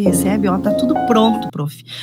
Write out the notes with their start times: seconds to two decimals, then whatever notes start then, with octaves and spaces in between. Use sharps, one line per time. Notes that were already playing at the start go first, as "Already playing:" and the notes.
0.06 F2 C#3 F3 C4 C5
0.65 D#5
0.96 F#5
1.25 G#5